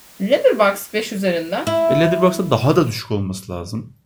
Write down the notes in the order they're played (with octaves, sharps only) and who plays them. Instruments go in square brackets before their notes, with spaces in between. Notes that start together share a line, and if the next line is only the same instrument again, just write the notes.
[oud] E4